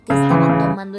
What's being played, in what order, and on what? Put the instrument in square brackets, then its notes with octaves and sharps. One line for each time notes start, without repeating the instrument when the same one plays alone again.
[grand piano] C#3
E3
C#3